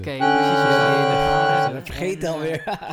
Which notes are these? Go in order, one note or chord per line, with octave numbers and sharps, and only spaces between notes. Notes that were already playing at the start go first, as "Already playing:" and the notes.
D3 C#4 G5 F#6